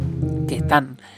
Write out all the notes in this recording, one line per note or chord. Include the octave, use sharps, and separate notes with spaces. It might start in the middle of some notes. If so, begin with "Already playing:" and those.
Already playing: E2 C3
D#3
D#3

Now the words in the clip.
que están